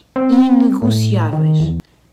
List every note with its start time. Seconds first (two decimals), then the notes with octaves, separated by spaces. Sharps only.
0.16 C4
0.82 A2
1.33 D#3
1.60 E2